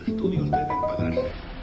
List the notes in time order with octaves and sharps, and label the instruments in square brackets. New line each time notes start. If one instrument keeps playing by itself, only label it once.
[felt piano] A3
F#3
D2
F#5
B5
D#5
E2
C5